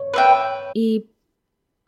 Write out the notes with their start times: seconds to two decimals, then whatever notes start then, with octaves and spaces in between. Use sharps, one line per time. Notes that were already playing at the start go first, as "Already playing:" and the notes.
Already playing: C#5
0.14 B4 E5 G5